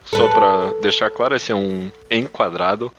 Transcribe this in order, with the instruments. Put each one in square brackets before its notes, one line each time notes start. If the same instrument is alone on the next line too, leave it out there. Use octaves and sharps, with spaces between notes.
[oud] A4 B4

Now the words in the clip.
Só pra deixar claro, esse é um enquadrado.